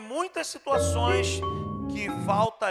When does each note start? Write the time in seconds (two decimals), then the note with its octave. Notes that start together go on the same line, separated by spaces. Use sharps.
0.73 F2 E3 C#4 A#4 D5 E6
1.08 F#4 G4
1.42 D#2 G#2 D3 C#6
1.74 D2 C#4
2.08 G#2 B2 F3 D4 E6